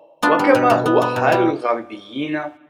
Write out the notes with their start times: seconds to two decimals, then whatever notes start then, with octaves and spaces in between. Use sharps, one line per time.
0.22 B3 D4 F4
0.39 G3
0.55 B2
0.70 B2
0.86 B3
1.02 B3
1.16 B2
1.32 G3